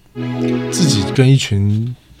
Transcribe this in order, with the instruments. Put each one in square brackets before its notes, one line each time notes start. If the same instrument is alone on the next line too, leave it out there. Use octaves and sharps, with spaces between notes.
[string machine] B2 B3 E4 G#4
F#4
B2 G#3 C#4 E4 G#4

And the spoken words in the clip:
自己跟一群。